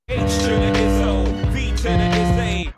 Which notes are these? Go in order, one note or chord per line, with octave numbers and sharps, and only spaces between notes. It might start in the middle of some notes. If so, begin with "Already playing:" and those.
G2
F3